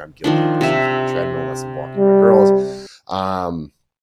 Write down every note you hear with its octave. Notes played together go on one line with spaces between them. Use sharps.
D#3 F3 D4
C3 E5
G3